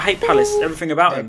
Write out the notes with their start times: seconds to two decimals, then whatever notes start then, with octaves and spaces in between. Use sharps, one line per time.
0.23 A#4
0.29 G#4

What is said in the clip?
hate Palace, everything about Yeah, him.